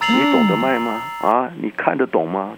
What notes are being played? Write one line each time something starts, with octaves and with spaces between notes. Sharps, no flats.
A#5 E6 A6 C7 F7 F#7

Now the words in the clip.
你懂得卖吗？啊，你看得懂吗？